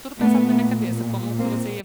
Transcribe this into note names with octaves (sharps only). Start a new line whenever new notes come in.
A#2 A3 B3
A#3 C4